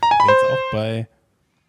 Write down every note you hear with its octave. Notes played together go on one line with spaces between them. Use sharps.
A#5
G#5
B5
C5